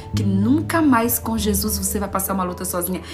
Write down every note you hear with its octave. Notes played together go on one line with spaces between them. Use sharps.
G#2
D#2 G3